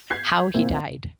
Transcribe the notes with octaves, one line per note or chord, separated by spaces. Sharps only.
G6 G#6 B6 C7
A#2 A#3 C4 E4